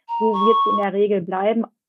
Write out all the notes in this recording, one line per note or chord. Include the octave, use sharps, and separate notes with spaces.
A#5
C#6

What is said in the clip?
so wird sie in der Regel bleiben.